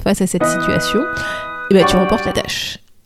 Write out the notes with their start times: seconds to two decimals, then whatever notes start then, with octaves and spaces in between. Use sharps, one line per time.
0.40 E3 B3 B4 D#5 D#6
1.80 G3 D4 F#4 C#5 D5 F#5 G5 C#6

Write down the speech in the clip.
face à cette situation, et eh bah, tu reportes la tâche.